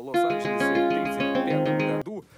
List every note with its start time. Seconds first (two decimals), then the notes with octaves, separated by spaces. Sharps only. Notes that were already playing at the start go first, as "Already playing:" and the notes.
0.14 F4
0.30 G#3
0.45 G#3
0.60 C#4
0.75 F4
0.90 G#3
1.05 G#3
1.20 C#4
1.35 C4
1.50 D#3
1.66 D#3
1.79 G#3